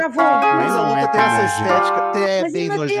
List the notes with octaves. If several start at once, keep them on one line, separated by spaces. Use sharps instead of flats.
C#4 F5 C#6
G#4 G#5
A4 G5 G#5 C6
G3 F4